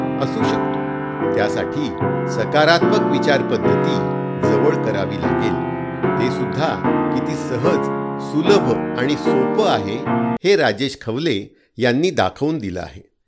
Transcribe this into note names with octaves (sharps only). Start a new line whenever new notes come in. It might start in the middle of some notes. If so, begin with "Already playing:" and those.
Already playing: F2 C3 D#3 G3 C4
D2 D3 G3 C4
G2 E3 G3 B3
C#2 C#3 F#3 B3
B2 F#3 A3 D4 F4
C#3 F#3 B3 D#4 G#4
C#3 F3 G#3 B3 D#4
E2 C3 F3
D2 C#3 F#3
F2 D3 F3 A#3 D#4
C#3 F3 G#3 C#4
D#2 D#3 F#3 A#3 D#4
D#3 G3 A#3 D4
C2 A#2 F3 A#3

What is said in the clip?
असू शकतो. त्यासाठी सकारात्मक विचारपद्धती जवळ करावी लागेल. ते सुद्धा किती सहज सुलभ आणि सोपं आहे हे राजेश खवले यांनी दाखवून दिलं आहे.